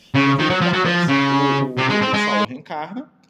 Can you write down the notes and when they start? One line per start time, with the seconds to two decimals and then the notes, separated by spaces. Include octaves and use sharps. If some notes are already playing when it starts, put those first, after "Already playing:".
0.15 C#3
0.39 D#3
0.50 F#3
0.61 F3
0.73 F#3
0.85 F3
1.08 C#3
1.78 C3
1.90 G#3
2.02 C4
2.13 G#3